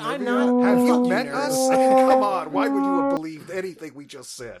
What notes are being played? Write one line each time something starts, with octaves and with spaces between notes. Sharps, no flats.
B3
C4
C#4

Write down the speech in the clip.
I'm not- yet. Have you Fuck you, met us? I mean, come on. Why would you have believed anything we just said?